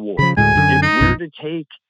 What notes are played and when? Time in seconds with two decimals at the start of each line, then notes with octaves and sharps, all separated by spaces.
0.19 C#3 F3 B5
0.37 D2 A2 G#3 G#5
0.56 F#2 D3
0.82 D#4
1.01 A#1 F#2 B2